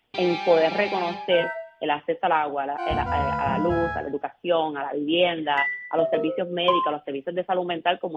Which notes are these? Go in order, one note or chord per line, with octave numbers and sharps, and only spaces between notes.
G3 G4 G#5
E5 A#5 G6
F4 F#5 G5
C#2 G#2 A#3
E2 B4 F5
D2
A2 F3 G#3
D2 A2 D3 E5 G#5
B6
E5
A#4
C5
C6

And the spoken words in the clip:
en poder reconocer el acceso al agua, a la, el- a- la luz, a la educación, a la vivienda, a los servicios médicos, a los servicios de salud mental como